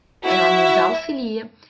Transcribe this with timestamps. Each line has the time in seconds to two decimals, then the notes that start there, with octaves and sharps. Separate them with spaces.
0.25 E4 F#4 E5